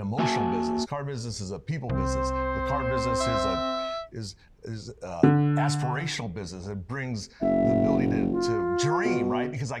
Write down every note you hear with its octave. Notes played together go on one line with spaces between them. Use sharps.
A#3 F#4 E5 G#5 A5
C2 C4 C5
E5
D3
F#1 E5
F4
B2